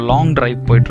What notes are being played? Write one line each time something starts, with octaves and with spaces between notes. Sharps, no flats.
C3 C#4
B2 G#3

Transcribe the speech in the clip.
லாங் டிரைவ் போயிட்டு